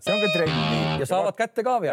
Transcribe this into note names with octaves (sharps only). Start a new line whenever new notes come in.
D#5
D#2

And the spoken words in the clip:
see on ka trend nii. ja saavad ja, kätte ka veel.